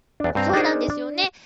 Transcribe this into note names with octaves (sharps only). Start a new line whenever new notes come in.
E2 D4
G2 C4 A#5
D4 D#4 G#4 A#4 C5 D5
D4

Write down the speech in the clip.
そうなんですよね。